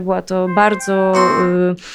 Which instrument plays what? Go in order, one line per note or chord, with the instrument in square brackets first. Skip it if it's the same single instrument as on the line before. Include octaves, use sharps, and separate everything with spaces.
[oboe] C5
G5
[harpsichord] E2 F#4 C6 [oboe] C4